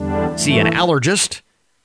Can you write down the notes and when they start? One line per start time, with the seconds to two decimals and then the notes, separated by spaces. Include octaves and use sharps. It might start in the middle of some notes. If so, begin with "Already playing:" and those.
Already playing: E2 D3 G3 D4
0.35 G2 E3 A3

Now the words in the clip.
See an allergist,